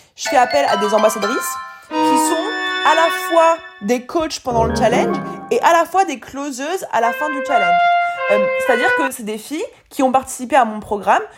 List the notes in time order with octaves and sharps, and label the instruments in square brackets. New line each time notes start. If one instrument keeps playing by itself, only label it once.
[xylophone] E5 F#5 A5 F#6 A6 C#7
F5
B5 E6 G6
D6 G6
E5 G5 C6
G5 C6 E6 F6 A6
[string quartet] D#4 B4 A#5
[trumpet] F#4 [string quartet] A6
[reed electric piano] D#2 C#3 G4 B4 D#5
G#3 A#3 A#4 C#5 G6 G#6
E3 G3 C#4 F4 D#5
G5 C#6
[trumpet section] C5
F5
C5
B4